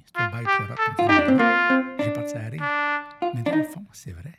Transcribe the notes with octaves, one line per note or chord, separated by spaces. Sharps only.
F4
G4
A4
F4
D#4 G4
D4
C4
A#3 F4
C4
D4
D4
F4
D4
D#4